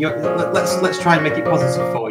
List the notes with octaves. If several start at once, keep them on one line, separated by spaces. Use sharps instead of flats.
A#2
F3 G#3 C#4
A#2
F3 G#3 C#4
F#3
C#4 F#4
F#3
C#4 F#4
A#2
F3 A#3
A#2
F3 A#3